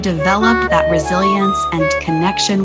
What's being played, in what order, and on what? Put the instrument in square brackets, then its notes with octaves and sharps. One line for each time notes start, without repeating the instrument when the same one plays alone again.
[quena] C#5
F#4
D#5
G#5
C#6
D#6
C#5
G#5